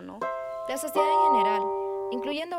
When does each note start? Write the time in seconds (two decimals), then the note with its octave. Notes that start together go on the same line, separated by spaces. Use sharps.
0.21 C5 E5
0.95 G4 D5 A#5 D#6